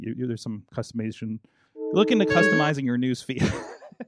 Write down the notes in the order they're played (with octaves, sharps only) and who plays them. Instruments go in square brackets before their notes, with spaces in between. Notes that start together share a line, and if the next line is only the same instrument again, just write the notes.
[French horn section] D#4 A4
[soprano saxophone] C#5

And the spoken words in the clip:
You, you- there's some customization. Look into customizing your news feed.